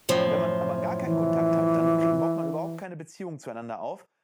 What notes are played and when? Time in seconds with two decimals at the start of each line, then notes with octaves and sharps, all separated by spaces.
0.09 F#2 A2 F3
1.04 E3